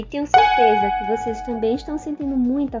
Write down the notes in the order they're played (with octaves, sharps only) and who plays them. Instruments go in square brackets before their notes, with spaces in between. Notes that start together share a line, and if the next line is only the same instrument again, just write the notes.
[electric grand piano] F#5 G#5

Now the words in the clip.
e tenho certeza que vocês também estão sentindo muita